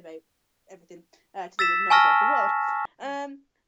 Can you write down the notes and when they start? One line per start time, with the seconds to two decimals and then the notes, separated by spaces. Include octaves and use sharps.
1.59 E6 A6 B6 E7
1.90 G#5 A5 C#6 E6 F6 A#6